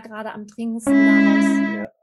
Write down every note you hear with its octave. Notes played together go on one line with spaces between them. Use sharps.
G#3 C#4 E4